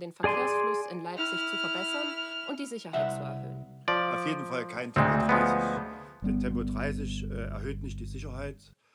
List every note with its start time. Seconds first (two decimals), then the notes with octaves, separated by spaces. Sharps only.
0.24 G#4 D5 G#5 C6
1.17 E4 F6
2.93 C2 E5 F#5
3.88 F3 D5
4.96 D2 G#3 C4
5.29 F3 G#3 B3
6.22 G1 G3 B3